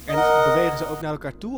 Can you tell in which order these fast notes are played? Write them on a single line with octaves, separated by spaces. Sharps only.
D#5 A#4 F#5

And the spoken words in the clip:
En bewegen ze ook naar elkaar toe?